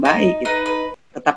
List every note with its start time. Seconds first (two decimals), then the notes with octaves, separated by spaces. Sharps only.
0.05 D#4 D#5
0.45 D#4 B4
0.66 B4